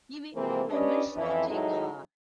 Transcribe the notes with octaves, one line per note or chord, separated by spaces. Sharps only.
C3 E3 F3 G#3 A#3 C4
C#4 D4 G4 B4 D5 D#5
F2 E3 E4
A2 F#3 G#3 A3 D#4 E4